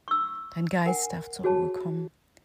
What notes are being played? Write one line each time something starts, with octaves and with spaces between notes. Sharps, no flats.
C#6 E6
A#4 F#5 G#5
F#4 G#4 C#5 A5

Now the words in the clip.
Dein Geist darf zur Ruhe kommen.